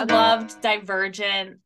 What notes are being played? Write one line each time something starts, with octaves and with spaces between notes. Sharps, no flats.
G#2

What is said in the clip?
other- loved divergent